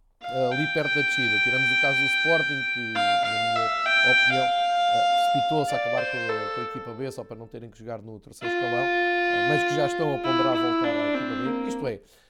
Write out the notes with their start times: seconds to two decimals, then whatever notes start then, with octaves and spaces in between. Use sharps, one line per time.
0.22 F5
0.52 G5
0.83 G5
2.95 F5
3.25 F5
3.56 E5
3.86 G5
4.32 F5
5.69 D5
5.98 C5
6.29 A4
8.41 F4
10.24 E4
10.54 E4
10.84 D4
11.14 C4
11.46 A#3